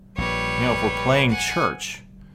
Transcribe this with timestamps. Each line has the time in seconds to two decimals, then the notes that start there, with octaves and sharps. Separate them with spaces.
0.18 A#1 A#2 G3 B4 C#5
1.30 F#5 G#5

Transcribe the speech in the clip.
You know, if we're playing church,